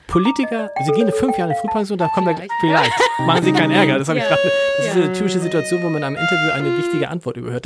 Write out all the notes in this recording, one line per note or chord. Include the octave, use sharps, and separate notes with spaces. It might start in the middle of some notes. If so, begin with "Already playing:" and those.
D6
A#5
D#5
D5
G5
A4
C#5
A4
G5
F5
A5
A5
A#5
C3 D#4 G4
C#3 G3 D#4
C#5
F#3
D#5
F5
F4